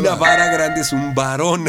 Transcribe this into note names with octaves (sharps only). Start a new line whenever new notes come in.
F5 A6 A#6